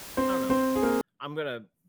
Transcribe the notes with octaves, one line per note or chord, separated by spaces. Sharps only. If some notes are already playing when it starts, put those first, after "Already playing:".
C4 C5
C4 C5
G#4
A#3 A#4